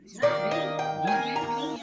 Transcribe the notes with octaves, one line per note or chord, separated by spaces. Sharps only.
D#3 A#3 D5
D#5
G5
D#3 A#3 G#5
A#5